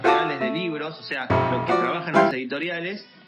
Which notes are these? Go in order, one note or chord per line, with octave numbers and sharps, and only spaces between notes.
F4 F#4 A4 F5 A5 D6
A3
B1 F2 C3
F3 F#4 D5
E3 G3 E4 F5 G5 C6